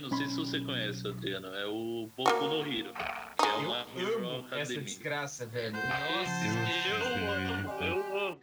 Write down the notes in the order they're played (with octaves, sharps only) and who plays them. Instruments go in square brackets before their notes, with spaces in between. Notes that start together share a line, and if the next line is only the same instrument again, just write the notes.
[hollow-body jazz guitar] B1 C#4 B5 C6
[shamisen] A#3 F4 F#4
G#3 D#4
[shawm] C5 [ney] F#5 [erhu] G6
[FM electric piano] C#3 F3 [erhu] A5
[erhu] F#6
[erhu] G4 [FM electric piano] D5 D#5 C6 [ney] G#5